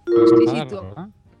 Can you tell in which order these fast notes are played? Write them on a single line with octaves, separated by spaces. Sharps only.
F4 A#4 E4